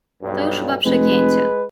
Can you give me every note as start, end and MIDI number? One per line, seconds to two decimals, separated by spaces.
0.22 0.76 35
0.22 0.76 43
0.85 1.47 29
0.85 1.64 56
0.85 1.64 71